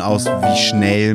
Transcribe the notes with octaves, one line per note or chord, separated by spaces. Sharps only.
B2
C5 E5
A2 D5 F#5
E3